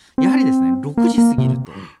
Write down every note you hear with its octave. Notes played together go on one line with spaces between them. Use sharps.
C4
A#3
A#3
C3